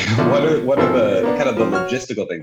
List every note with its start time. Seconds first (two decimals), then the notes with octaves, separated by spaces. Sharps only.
0.18 B2 D3 F3 A3
0.77 G#1 B2 F3 C4 A4 E6
1.23 A#3 B3 D4
1.57 F3 C4
1.72 F#4 C#5 F6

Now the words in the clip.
what are what are the kind of the logistical things?